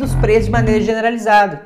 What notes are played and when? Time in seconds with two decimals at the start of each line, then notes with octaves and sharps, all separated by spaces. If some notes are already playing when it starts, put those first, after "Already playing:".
0.03 F1
0.20 C4
0.39 G#1
0.53 B2
0.67 A#3